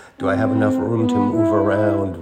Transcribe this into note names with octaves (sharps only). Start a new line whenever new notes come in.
C4
B3
E4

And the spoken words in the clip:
do I have enough room to move around?